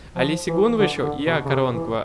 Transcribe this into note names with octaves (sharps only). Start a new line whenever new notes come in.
F3
E3
D3
D3
B2
C#3
C3
E3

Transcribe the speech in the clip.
Алисигун вышел и Акаронква.